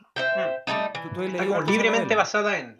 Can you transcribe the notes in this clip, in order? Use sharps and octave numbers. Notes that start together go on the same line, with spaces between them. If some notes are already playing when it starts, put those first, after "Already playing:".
C5 E5 G5
G3 A3 A#3 D#4
E3
G3